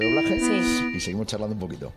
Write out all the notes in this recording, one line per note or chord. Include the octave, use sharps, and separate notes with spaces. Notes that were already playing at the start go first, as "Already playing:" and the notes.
E4 A#6 D7 F7
B3